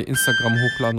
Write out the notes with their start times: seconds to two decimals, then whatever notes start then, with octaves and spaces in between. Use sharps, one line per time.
0.14 G6
0.56 A6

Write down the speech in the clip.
Instagram hochladen